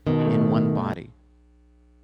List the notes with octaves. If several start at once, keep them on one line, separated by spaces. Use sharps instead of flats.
B2 D#3
A3